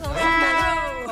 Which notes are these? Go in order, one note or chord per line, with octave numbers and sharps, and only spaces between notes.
E4 E5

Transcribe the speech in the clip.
non, Ouais. c'est cadeau Oh.